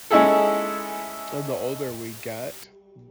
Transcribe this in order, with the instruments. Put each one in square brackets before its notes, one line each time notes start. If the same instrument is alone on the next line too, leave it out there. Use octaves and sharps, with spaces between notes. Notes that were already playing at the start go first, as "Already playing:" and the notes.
[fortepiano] G#3 C#4 D#4 E4 G#4 A4